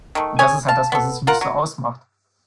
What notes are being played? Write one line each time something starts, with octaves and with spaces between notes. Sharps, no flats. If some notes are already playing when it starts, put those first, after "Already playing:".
D#3 A3
C#4 G#4 C#5 G#5
F5 A5
B3 A4
F4 A#4 F#5
F#3